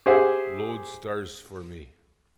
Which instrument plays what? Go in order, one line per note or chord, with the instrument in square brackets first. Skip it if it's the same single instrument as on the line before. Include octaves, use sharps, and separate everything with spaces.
[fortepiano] G4 G#4 C5 E5 F#5